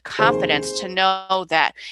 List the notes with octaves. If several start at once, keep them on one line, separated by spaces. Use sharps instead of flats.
F1 D#2 D#3 G#4 C5